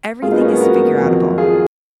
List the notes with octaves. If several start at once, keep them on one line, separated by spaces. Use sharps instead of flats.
G#2 F#3 A#3 F4 G#4
B3 D#4
A#3 C#4
B3
F#4 A#4
F2 D#3 F#3
F4 G#4